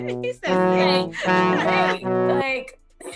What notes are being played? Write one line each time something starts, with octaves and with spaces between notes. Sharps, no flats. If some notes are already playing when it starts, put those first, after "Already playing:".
Already playing: B2
A2 E3 F#3
A2 E3 F#3
F#3
B2 F#3